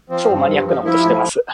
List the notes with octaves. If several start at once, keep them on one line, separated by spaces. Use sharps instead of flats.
F3 C4
G2
G2
F3
F3 E4
A2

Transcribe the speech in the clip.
超マニアックなことしてます。